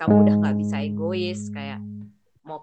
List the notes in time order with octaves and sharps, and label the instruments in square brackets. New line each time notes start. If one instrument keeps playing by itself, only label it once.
[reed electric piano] G#2 G#3